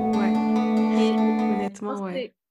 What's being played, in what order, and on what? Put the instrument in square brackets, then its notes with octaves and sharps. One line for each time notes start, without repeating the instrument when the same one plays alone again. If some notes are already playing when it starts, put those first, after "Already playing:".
Already playing: [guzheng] B2 B3 [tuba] A3
[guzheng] D4
D4
B3
D4
B3
D4
B3